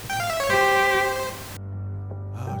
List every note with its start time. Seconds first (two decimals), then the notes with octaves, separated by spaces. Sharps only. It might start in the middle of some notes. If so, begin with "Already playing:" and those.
0.10 G5
0.20 F5
0.30 E5
0.40 C#5
0.50 G4 C5